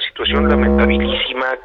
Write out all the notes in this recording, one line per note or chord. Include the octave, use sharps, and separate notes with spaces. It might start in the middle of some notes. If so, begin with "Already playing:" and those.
C#2